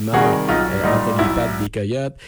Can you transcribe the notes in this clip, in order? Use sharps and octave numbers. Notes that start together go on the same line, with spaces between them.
C3 D#3 G3 F#4 G#4
B1 D#4 F4
A#2 G3 D#4
B1 E4